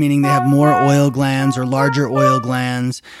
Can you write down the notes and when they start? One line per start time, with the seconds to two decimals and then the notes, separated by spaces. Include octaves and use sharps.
0.24 F#4
0.61 F#4
1.39 F#4
1.77 A#4
2.16 D5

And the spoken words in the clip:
meaning they have more oil glands or larger oil glands.